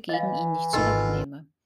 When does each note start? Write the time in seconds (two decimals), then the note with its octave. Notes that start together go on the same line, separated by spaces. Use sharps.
0.09 E3 D#5 F5
0.73 G#1 B2 D#3 F4 A4